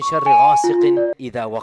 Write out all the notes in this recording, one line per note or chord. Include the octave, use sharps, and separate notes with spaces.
C#6
G#5
F4
D5